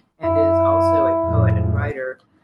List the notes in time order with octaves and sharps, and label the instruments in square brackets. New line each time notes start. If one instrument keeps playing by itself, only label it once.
[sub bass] F#2 [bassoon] E4
[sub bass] F2 [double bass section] A2 F3 G#3